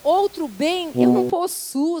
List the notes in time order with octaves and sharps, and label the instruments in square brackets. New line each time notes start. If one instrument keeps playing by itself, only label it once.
[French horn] B2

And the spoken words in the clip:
outro bem eu não possuo,